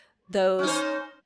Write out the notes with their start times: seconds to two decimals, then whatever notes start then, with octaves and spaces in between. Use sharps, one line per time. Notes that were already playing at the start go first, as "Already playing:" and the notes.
0.59 C#4
0.63 D#4
0.67 C5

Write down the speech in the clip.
those